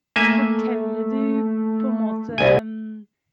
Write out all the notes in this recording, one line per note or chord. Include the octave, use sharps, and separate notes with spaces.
A3 A#3 E5 G#5
C2 B2 G#5